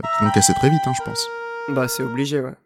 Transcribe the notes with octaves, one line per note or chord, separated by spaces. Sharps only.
E5 A#5
G5 B5
A#4